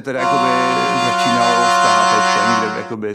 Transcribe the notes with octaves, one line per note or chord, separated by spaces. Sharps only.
F#3 F4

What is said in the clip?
teda jakoby začínal s PHPčkem, kde jakoby